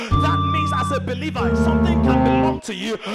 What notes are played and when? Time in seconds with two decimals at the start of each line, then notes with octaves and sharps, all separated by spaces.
0.11 F#2 D3 D6
1.38 D#2 A3 A#4
2.05 C3 G4